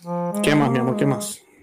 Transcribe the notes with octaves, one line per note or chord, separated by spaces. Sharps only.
F3
G#3
A#3
G#3